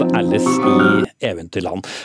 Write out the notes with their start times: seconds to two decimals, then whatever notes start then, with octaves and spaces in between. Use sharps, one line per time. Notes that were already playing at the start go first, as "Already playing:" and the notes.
Already playing: F3 C4 D#4
0.11 F3
0.28 C4 D#4
0.45 C3 C#6
0.63 F#3 C4 D#4 D#6
0.79 C3 F6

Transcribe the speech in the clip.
Alice i Eventyrland.